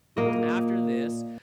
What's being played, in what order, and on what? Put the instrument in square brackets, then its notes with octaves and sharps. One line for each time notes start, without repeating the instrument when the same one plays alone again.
[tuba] A#2 [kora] A#3 D#5